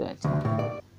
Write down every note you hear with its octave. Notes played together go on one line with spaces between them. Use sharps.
D2
A2
D5